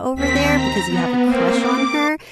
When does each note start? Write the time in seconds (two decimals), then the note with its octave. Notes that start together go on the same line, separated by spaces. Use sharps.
0.15 D#2 C4 B6
0.53 A#5
0.89 B3
1.25 A#3 C4
1.60 D6